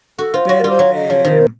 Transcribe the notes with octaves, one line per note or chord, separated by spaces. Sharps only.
F#4 A4
F4 C5
F#4 C#5
A#4
F4
C5
F#3 C#5
D#5
F3 C#5
D#3 C5